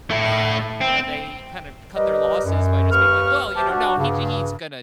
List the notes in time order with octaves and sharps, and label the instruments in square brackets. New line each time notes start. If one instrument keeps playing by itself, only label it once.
[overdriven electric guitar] A3 E4
C4
[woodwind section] G3 G4 A#4 B4 D#5
F#2
D#2 G4 B4 C#6 F6
G4 C5 E5 G5 A5
D4 F#4
G2 C#3